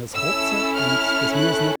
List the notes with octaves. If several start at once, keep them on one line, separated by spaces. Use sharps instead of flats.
C#4 E4 A4 E6
F6
F#6